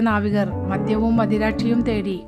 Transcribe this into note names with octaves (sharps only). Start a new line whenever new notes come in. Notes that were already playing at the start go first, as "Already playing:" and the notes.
F#2
C#3 G#3
F#2 B3
C#4
C#3 G#3 G#4
A4
C#2
C#3 G#3 B3 D4
C#2 C#4
D4
C#3 G#3 B3
C#4
A1